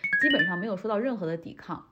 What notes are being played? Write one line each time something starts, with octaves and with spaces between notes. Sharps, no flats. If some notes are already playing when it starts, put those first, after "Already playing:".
C#7
G#6
A#6
F#7
A6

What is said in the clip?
基本上没有受到任何的抵抗。